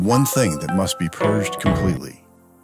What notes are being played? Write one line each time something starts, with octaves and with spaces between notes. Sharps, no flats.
G#5 C6 D#6
C5 E6
G5
E3 F#3 E4 B4 D5 F#5 C#6 A6
F#1 B1 E2 B2 E3 C#6 A#6